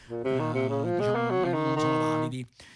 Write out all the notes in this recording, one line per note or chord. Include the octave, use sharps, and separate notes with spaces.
A#2
C3
D#3
C3
C#3
F3
G#3
A#3
F#3
F3
D#3
D#3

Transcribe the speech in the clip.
eh, diciamo, non, non sono validi.